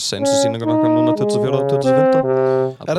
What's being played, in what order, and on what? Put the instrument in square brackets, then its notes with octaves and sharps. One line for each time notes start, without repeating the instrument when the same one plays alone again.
[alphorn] C#4
D#4
G#3
C#3
C4
C3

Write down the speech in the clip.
senstu síningar okkar núna 2004 og 2015. Er